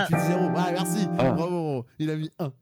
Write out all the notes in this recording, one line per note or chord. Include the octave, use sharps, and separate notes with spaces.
E3 F3 D#4 G4 D5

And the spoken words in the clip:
au-dessus de zéro? Ouais, merci. Un. Bravo. Il a mis un.